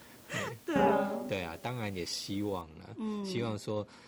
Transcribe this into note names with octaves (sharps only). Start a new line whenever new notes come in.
G3 G#3 C4 C#4 G#4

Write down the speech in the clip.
对啊，对啊，当然也希望了，嗯希望说，